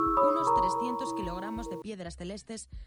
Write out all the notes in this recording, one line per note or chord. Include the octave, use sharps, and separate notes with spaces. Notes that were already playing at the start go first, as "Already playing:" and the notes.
Already playing: E4 G#4 C#6 E6
C#5 B5 D#6
A#4 A#5 C#6
A#4
E4
E4
A#4